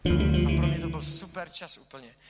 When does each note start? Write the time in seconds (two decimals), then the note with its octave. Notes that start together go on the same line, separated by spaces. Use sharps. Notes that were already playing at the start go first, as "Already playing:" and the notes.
0.05 D2 D3 F3
0.20 G3
0.34 F3
0.48 E3
0.63 E3